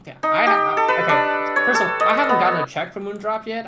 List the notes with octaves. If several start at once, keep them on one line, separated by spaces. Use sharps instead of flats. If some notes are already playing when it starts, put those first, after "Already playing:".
D#4
G4
A4
B4
D4
C#5
A4
D#5
B3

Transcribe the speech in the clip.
Yeah, I, I okay. First of all, I haven't gotten a check from Moondrop yet.